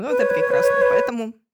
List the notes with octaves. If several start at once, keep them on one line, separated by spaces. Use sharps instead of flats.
B4
C#5
B4
C#5
B4
C#5
B4